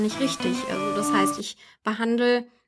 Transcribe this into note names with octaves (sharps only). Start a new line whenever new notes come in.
E3 E4
B3
C4
D3 D4
D3 D4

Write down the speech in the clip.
nicht richtig. Also das heißt, ich behandle